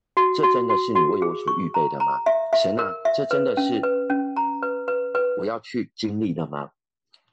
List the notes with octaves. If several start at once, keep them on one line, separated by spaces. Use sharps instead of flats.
F#4
F#4
F#4
F#4
G#4
C#6
A#5
A#5
E5
E5
A#4
E5
B4
C#4
B4
C#4
A#5
B4
B4
B4